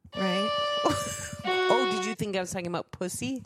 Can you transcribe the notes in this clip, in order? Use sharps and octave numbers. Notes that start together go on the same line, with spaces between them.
D5
F#4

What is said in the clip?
right? oh, did you think I was talking about pussy?